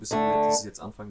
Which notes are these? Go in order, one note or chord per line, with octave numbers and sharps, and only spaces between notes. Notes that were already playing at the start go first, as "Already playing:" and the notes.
D3 A3